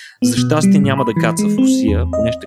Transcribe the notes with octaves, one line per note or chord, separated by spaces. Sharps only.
B3
B2
G3
A2
B5
E3
G#3
C4
E2
D#5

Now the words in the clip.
За щастие няма да каца в Русия, поне ще